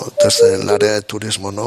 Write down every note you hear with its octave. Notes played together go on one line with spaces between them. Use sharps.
D5
A#4
G#4
G#4